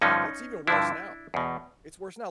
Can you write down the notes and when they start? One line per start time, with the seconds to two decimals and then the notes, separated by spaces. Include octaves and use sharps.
0.02 G2 D3 F3 C#4 D#4
0.67 G2 D3 F3 D4 E4
1.34 E2 B2